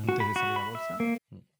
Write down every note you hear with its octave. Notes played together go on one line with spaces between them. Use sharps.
F#4
B5
F#4
B5
E5
A#3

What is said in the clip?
antes de salir a bolsa, Mm.